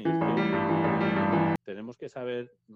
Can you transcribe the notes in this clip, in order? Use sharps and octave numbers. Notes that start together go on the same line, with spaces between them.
E3
A1
G3
G2
E3
A1
G3
G2
E3